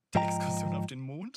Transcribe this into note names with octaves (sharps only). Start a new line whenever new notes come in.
G#2 F3 D#5 G5 A#5